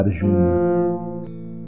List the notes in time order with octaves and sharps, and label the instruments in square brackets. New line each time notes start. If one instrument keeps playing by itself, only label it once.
[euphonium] F3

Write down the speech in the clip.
Arjuna.